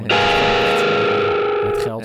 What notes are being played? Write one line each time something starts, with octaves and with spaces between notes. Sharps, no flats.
G4 G#4 A#4 B4 F5 G#5